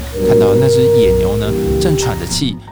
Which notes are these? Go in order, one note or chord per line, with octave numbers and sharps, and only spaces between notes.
G2 F#3 B3 A#4
G2 E3 A#3 G4